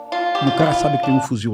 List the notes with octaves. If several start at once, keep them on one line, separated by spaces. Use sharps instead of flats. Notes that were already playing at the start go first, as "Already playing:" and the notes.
Already playing: A#3 D4
F4
G4
F4
E4
F4
D4